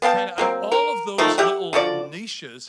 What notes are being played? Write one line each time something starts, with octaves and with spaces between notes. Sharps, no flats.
B3 F5 G5 A5
F#3 A#3 C4
A#4
D#3 F3 A3 A#3
G4 E5 F#5
D3 F3 F#4 D5